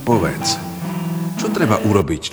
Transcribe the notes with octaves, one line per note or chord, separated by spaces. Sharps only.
D#3 E3 F#3 G#3 B3 E4
G2 B2 E4 G5
F2
E3 F#3 E4
G#3 A#3 B3 E4
A4 C#5 D5 E5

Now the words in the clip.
povedz, čo treba urobiť